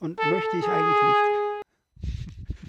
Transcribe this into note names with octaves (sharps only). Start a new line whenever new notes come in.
A4
G#4